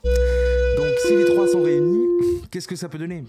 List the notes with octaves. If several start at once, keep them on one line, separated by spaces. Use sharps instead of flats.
B1 B4
F4